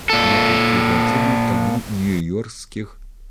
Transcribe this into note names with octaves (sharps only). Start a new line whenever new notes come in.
A#2 A4